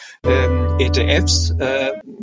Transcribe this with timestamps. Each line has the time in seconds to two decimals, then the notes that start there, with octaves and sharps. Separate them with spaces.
0.24 E2 D3 D4 B4
1.64 D#4